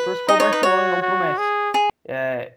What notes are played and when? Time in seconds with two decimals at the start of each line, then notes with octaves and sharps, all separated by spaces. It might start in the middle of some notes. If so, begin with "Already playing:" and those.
Already playing: B4
0.28 D#4 D#5
0.40 C#5
0.53 B4
0.63 F#4 C#5
1.02 F#4
1.38 G#4
1.74 G#4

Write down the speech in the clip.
torço pro Barcelona e não pro Messi. É,